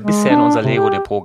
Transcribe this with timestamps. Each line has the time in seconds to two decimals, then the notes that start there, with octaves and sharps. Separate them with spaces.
0.05 G#3
0.30 D4
0.64 C3
0.76 G4